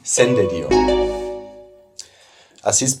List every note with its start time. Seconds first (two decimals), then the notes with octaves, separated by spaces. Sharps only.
0.18 B4 D5 C#6
0.70 G#1 F#4 G#5 A#5
0.88 D5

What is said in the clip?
sende diyor. Aziz